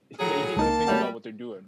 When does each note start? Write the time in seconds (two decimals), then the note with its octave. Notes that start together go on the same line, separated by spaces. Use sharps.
0.20 A2 F#3 G#4 A#5
0.57 C#2 A#3 D#4 A#4 A5
0.87 F#3 G3 A3 B3